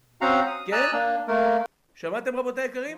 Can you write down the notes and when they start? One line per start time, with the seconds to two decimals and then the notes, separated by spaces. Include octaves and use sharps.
0.21 C4 C#4 F#4 F5 F#5 A#5
0.47 D#6
0.72 D5 D#5 G#5 A#5 E6 F#6
0.93 A#3 D4
1.28 A3 A#3 A#4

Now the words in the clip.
כן? שמעתם רבותיי היקרים?